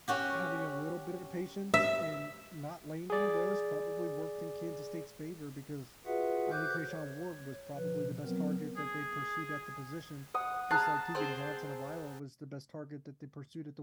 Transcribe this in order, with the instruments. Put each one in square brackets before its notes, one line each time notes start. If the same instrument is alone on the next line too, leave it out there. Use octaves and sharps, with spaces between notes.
[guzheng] C#4 F#4 G4
[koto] E5
[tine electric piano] G#4 D5
[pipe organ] F4 F#4 G#4 B4 E5 F#5
A4 C5 D6 F#6 G6
C#5
B2 F3 B4
F#3 B3 C4 A#4
[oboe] G#4
[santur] F#5 D#6
[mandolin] G#4 F6 F#6 [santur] A5 A#5
[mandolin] C4 G#4 C5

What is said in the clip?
having a little bit of patience and not landing those probably worked in Kansas State's favor because I think Treshaun Ward was probably the best target that they pursued at the position, just like Keegan Johnson of Iowa was the best target that they pursued at the